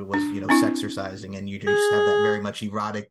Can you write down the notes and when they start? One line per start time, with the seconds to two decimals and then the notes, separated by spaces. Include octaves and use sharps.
0.14 D4
0.49 C4 D4 E4
1.67 G#4